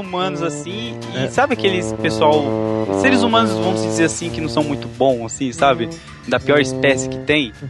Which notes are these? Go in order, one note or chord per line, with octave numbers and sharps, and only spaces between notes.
D3
A#2
A2
A2
A2
G2
A2
A#2
E3
C3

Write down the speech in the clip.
humanos assim, e É. sabe aqueles pessoal. Seres humanos, vamos dizer assim, que não são muito bons, assim, sabe? Da pior espécie que tem.